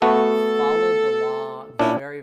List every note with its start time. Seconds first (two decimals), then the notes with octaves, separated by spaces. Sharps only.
0.02 A3 B3 F#4 A4
1.79 A#2 C#4 D4 E4